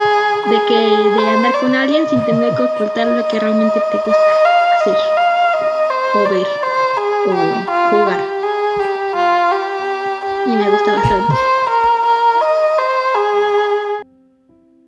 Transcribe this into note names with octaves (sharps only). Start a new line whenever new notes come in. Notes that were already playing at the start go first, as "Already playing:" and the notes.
Already playing: G#4
G#4
C5
D5
D#5
D#5
D#5
D#5
F5
D#5
F5
D#5
C5
D5
C5
G#4
G4
F4
G4
G#4
G4
F4
G4
G4
G#4
A#4
C5
A#4
A#4
D#5
C5
G#4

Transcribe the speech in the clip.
de que de andar con alguien sin tener que ocultar lo que realmente te gusta hacer o ver o jugar. Y me gusta bastante.